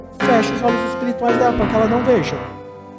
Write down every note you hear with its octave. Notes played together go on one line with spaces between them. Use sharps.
C2 C#3 C4 C5
F3
B2 D#4 F4 A4
C2 G2